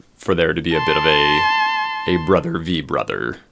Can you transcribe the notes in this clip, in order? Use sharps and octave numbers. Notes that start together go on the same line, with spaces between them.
A5 C6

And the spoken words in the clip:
for there to be a bit of a a brother v brother.